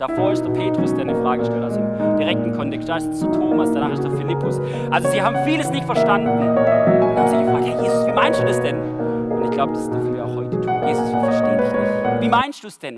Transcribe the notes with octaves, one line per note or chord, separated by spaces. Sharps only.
E4
B2 D#4
B2
D#4
F#3 C#4
A#3
A#2
G#3
G#3 D#4
A#2
D#3
D#3
F#3 D#4
E4
D#4
A#3
C#3
G#4
F#4
C#3 G#4
A#4
F#3 B4
A#3
C#3 C#5
C#3 F#5
E3 F#5
A#3 E5
A#2 F#5
D#5
A#2 C#5
E5
D#5
F#3 E5
G#5
A#3 F#5
E5
B2 F#5
D#5
A#3
D#5
A#3 D#5
C#5
B4
C#5
B2
D#3
A#3
A#3 G#4
A#4
G#4
D#3
B2
B2
F#3 G#4
F#5
A#3 F#5
G#5
A#2 F#5
C#5
D#5
G#3 C#5
B4
G#3 C#5
A#2 F#5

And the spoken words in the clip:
Davor ist der Petrus, der eine Frage stellt, also im direkten Kontext. Da ist jetzt der Thomas, danach ist der Philippus. Also sie haben vieles nicht verstanden und haben sie gefragt, Herr Jesus, wie meinst du das denn? Und ich glaube, das dürfen wir auch heute tun. Jesus, wir verstehen dich nicht. Wie meinst du es denn?